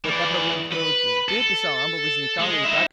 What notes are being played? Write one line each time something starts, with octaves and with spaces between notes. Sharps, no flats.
E3 D5
B4
A4
G#3
D#4 E5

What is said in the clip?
та, та проблема, которую ты описал, она бы возникала и так,